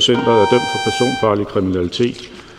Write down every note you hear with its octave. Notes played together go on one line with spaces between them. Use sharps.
A#4 G5 A#5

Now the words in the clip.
centret, er dømt for personfarlig kriminalitet,